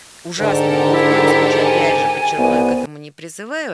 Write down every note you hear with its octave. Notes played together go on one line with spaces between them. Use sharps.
G#2 D3 G4 A4 A#4
E4
G#5
C2 B3